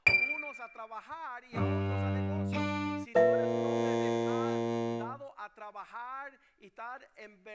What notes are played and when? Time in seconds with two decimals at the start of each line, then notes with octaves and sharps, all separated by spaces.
0.07 D7
1.55 G2
2.52 D4
3.15 A#2 B4 E5